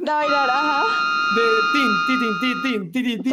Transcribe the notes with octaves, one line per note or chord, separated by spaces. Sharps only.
D#6 F6